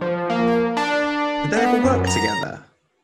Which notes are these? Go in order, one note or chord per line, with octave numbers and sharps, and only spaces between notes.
F3
A#3
D4
B3
F#2
A#5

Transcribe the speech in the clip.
I, I would. Did they ever work together?